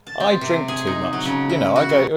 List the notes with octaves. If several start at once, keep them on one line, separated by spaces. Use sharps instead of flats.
A5
C4
C3
G#4
D#4
F#3
C#3
E4
F#4
F#3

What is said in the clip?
I drink too much. You know, I go.